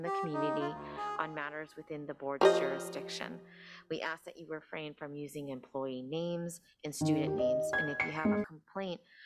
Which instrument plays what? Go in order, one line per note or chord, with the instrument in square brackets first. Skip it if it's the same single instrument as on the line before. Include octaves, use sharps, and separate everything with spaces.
[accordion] G4
D#4
F4
D2
G#4
[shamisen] F3 G4 D#5
[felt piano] D#3
G4
D#5
G#6
C#7
G#3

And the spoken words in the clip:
the community on matters within the board's jurisdiction. We ask that you refrain from using employee names and student names. And if you have a complaint